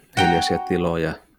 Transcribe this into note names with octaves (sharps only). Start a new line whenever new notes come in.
F#4 G5 A#5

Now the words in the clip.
hiljaisia tiloja,